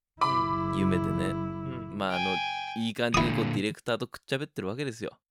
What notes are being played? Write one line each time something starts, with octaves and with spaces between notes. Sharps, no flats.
F#1 E4 B5 D6
G5 G#5
A#2 D3 E4 D#6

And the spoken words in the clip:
うん。夢でね、うん。まああの、いい感じにこうディレクターとくっちゃべってるわけですよ。